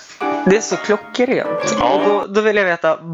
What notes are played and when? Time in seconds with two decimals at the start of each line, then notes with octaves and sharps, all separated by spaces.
0.21 D4 E4 G4 G#4 F#5 D6
0.71 D#5 F5 A#5 C#6
1.44 D#4 A4 B4 D5
1.58 C5 C#5 D6
1.77 C#4 D4 C6 C#6
1.97 D4 D#4 G4 G#4 A#5 D6